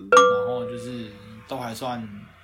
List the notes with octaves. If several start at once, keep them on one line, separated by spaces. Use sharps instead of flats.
B4 D6